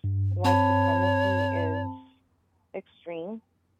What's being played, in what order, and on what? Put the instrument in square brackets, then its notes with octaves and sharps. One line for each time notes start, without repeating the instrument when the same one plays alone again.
[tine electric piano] G2
[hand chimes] C4 A5 B5 [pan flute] C#5